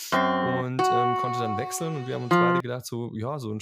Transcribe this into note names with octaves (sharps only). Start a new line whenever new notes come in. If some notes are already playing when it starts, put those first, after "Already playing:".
F#2 C4
F#4
F3